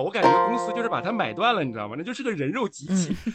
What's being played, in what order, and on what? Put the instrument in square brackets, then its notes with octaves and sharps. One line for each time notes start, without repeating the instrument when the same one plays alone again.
[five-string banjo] F3 A#4 C5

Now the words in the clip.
我感觉公司就是把他买断了，你知道吗？那就是个人肉机器，